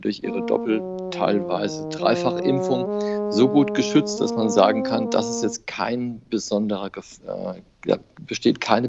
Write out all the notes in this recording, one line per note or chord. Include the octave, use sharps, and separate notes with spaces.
A#3
F#3
F3
D#3
F3
F#3
G#3
A#3
C4
A#3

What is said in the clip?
durch ihre Doppel-, teilweise Dreifachimpfung so gut geschützt, dass man sagen kann, das ist jetzt kein besonderer, äh, besteht keine